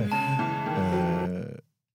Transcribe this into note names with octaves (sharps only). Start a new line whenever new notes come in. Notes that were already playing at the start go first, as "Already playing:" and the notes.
Already playing: G#3
C#3 A5
E3
D#3
F#3